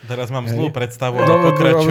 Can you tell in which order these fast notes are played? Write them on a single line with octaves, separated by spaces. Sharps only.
C5 C#5 C#6 A5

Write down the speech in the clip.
Teraz mám zlú predstavu, ale do, pokračuj.